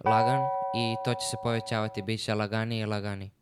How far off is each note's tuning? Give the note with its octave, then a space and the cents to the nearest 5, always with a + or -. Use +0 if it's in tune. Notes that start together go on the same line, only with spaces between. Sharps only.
C#5 +0 F#5 +45 B5 -20